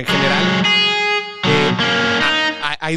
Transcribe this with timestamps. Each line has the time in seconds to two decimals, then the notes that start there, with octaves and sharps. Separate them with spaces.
0.09 F#3 G#3
0.65 G#4
1.44 B2 F#3
1.80 A#3 C#4
2.21 D#4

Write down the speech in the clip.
en general, eh, hay